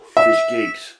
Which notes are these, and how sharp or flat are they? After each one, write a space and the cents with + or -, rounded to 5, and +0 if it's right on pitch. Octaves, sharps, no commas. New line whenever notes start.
E5 -20